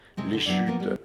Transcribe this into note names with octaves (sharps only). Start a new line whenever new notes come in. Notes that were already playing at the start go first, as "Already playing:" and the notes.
C3 G#3 C4
D3
F#3 B3 D4 E4 D5
F3 A#3 B3 F4
G3 B3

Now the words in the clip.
les chutes